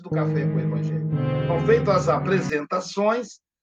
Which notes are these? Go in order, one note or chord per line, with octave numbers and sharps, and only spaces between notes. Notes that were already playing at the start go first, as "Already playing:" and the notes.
A2 D#3 E3 G#3
E2 B2 D3 G#3 C4
C#3 F#3 B3